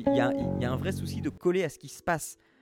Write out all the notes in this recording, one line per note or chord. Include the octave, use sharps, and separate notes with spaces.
C#4
F#1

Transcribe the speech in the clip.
Il y a, un vrai souci de coller à ce qui se passe